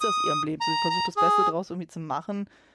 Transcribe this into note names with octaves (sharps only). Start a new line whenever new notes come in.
D#6
A#5
A#5
G#4